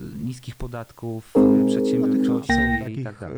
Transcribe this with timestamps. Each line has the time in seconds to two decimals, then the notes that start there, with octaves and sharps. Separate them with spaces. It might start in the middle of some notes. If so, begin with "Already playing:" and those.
1.35 G#3 C4 D#4 G#4 A#4
2.49 C2 A#3 G5 A#6